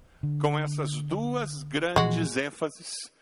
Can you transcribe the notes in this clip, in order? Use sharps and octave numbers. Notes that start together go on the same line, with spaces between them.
D3
A#2 E3 F3 G#3 F#4